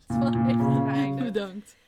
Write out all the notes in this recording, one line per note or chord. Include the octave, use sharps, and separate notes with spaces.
A#2
A#2
C#3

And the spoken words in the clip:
Twan heeft het geëindigd. Bedankt.